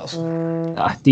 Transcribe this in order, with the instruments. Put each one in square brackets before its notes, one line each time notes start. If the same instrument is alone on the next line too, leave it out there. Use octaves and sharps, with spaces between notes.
[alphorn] E3